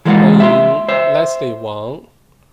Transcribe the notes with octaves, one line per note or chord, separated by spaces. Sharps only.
E3 G#3 A#3 D4 F4 F#4
E5 B5 C6
C5 E5